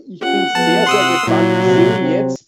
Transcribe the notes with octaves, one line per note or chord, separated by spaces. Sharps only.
C#4 F4 G4 F#5
F3 G#3 B3 A5
C3 C6 D#6 E6
A#2 F#3 E4
C3 F#4
C3 C4